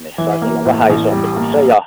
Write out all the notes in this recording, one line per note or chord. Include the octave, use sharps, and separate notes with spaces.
E3
A#3
A2
A1
G3
A#3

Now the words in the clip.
niin saisi olla vähän isompi kuin se ja